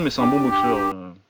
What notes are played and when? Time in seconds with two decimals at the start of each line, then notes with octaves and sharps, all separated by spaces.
0.20 D4 G4
0.52 G4